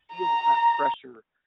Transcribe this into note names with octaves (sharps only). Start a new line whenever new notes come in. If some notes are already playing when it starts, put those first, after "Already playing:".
A#5